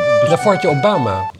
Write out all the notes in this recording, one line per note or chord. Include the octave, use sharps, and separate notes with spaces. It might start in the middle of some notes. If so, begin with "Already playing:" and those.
Already playing: D5
G5
F#5
A5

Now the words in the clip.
Daarvoor had je Obama.